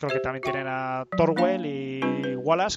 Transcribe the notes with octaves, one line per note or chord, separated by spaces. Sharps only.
G4 C5 E5
F#4 E5 G5 C#6
F#3
A#3 D4 C#5 F5 G#5
G3 C4 D4 F4 B4
B4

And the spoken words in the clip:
creo que también tienen a Torwell y Wallace,